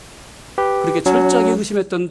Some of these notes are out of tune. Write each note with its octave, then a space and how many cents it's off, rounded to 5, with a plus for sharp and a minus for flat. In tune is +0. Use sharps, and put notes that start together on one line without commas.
G4 +0 B4 +5
F#3 +0 C#4 +35